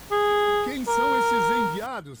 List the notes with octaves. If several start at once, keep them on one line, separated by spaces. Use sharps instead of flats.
G#4
A#4